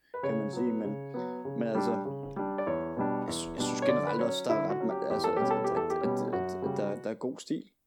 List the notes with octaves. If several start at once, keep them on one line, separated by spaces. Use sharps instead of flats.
B4
C#3 C#5
F#3 B3
C#3
F#3 B3
C#3
G3 D4
C#3
G3 D4
D5
E2 C#5
B2 G3 D4
E2
B2 G3 D4
C#5
D3 D5
B4
F#3 C#4 C#5
D3 E4
F#4
F#3 C#4
G4
E2 G4
A4
B2 G3 C#4 G4
A4
G4
E2
A4
G4
B2 G3 C#4
F#2 F#4
C#3 G3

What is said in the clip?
kan man sige, men, men altså, jeg, jeg synes generelt også, der er ret, altså, at, at, at, at, at, at der, der er god stil.